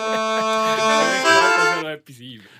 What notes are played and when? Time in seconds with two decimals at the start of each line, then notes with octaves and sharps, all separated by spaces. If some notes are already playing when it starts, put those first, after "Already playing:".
Already playing: A3
0.75 A3
0.89 D4
1.00 C4
1.24 E4 G4
1.40 F4 A4
1.57 F4 A4